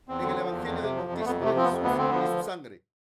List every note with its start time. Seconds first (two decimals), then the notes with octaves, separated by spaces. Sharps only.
0.08 E2 C4
0.22 D3
0.37 F3
0.52 E2
0.66 F2
0.81 C3
0.96 F3
1.11 F2
1.20 A3
1.25 F2 B3
1.40 C3 A3
1.55 F3 C4
1.65 B3
1.69 F2
1.83 D2 B3
1.97 D3 C4
2.10 F3 B3